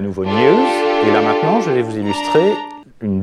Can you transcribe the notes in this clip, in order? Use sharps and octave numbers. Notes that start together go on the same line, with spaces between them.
D4 F4 G4 A4
D4 A#5